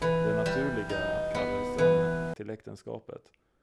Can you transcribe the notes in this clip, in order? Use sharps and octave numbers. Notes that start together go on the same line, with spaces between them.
E3 B4
G3
D#4
B3
E3 B4